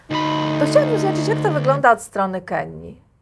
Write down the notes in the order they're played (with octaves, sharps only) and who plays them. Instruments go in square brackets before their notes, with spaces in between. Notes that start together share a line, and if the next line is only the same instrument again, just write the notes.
[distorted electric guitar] D2 B5 [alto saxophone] D#4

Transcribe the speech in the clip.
to chciałabym zobaczyć, jak to wygląda od strony Kenii.